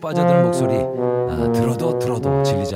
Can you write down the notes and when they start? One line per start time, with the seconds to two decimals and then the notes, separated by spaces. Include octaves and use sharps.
0.12 F3
0.54 C3
0.95 B2
1.37 A#2
1.79 B2
2.21 C#3